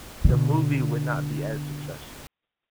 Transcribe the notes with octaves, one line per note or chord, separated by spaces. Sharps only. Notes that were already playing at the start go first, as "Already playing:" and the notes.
B2 D3